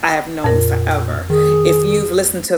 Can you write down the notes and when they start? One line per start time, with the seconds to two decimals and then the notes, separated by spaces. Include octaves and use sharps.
0.44 F2 A#2 A#4
1.30 D#3 G#4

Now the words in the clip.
I have known forever. If you've listened to